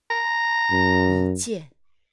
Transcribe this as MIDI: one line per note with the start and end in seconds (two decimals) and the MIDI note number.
0.11 1.30 82
0.72 1.38 42